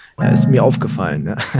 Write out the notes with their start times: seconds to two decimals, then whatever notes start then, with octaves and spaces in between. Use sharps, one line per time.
0.18 B2 D3 D#3 F3 G#3 A#3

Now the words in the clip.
ja, ist mir aufgefallen. Ja.